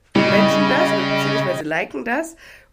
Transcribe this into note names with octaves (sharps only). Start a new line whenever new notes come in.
C#3 G3 D#5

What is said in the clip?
matchen das oder beziehungsweise liken das,